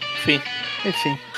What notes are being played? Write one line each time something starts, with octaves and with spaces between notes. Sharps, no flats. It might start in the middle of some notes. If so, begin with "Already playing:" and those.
D5
D4
B3
C#5 D5
G#4
A#5